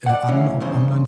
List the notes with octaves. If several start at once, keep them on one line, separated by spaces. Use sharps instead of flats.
D5 F#5
A2 C#3 E3 C#4
E2 G2 C#3 C5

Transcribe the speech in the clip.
äh, an, auch online